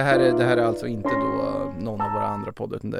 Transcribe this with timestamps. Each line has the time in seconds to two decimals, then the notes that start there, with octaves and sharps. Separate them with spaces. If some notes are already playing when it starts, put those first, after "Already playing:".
0.11 D#4 F4 B4 D5 E5
1.05 C#4 C6 A#6
2.00 A5 A#5 E6